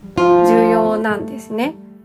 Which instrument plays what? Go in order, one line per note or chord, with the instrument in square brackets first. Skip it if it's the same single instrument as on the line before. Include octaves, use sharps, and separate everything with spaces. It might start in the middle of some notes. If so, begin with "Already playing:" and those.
[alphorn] F3 [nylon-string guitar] F4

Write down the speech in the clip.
重要なんですね。